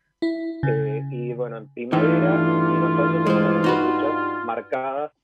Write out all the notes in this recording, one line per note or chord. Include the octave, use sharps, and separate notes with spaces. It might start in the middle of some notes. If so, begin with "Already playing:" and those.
E4
C#3
G2 E3 A3 D#4 F4
G#3 C5
D#4 F#4 B4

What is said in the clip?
Eh, y bueno, en primavera y en otoño tenemos las dos cosechas marcadas.